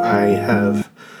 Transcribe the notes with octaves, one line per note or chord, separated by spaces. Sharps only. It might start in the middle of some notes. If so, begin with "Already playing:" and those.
Already playing: F3 F5
G#2
G#3
G#2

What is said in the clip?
I have